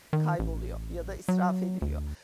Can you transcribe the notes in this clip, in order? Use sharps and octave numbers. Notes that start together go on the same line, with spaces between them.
D#3
A1
F#3
D2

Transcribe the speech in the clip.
kayboluyor ya da israf ediliyor.